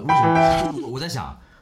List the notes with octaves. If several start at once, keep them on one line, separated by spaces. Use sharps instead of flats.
G5 B5
E3
E5 G5